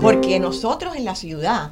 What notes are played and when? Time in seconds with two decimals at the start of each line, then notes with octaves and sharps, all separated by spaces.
0.01 C4 G4 A#4 C5